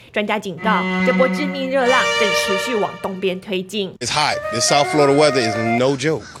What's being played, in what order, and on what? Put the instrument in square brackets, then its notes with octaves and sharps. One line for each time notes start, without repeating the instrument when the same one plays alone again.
[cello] F#3
A#4 D5
[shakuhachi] D5
D#5
F5
F#4
D#6
F5
D#5
F5
D5
F5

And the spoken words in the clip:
专家警告，这波致命热浪正持续往东边推进。It's hot. This South Florida weather is no joke.